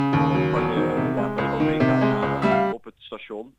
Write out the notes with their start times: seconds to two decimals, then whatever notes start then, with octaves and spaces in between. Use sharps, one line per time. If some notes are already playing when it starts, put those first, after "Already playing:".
Already playing: C#3
0.13 D#2
0.34 F#3
0.55 E1
0.77 D#3
0.97 C3
1.17 G#3
1.38 C#2
1.60 D#3
1.80 C3
2.01 G#3
2.22 C#2
2.42 G3 E5
2.51 F5